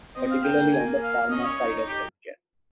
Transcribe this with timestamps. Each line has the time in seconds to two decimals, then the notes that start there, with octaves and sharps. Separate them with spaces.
0.16 C4 D#5
0.31 F5
0.44 A#3 G5
0.73 G#5
1.02 F5
1.30 C#4 D#5
1.44 C#5
1.59 D#4
1.88 G4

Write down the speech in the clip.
particularly on the pharma side of healthcare.